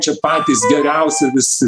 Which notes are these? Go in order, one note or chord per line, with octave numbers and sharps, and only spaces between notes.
D6
B4
C6
G5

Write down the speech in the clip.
čia patys geriausi vis